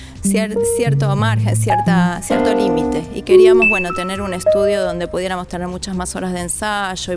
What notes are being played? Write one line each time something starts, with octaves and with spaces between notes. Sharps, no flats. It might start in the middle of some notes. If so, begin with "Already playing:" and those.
G3
A#4
C#3
A2
G#5
F3
B3 D4 A#4 C5 E5 F5
F#4
E7
E6
D#5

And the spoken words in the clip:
cierto margen, cierta, cierto límite. Y queríamos bueno, tener un estudio donde pudiéramos tener muchas más horas de ensayo y